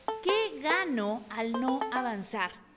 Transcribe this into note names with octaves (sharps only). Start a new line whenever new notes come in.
A4
C5
B4
C5
B4
A4
G4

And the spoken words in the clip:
¿qué gano al no avanzar?